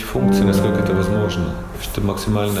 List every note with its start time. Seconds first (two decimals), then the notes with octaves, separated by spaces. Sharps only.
0.15 G2 G3
0.50 F3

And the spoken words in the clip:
функции, насколько это возможно, чтобы максимально